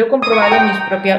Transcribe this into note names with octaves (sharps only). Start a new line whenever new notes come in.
D#6
C#6
A#5
G5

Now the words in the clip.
he comprobado en mis propia,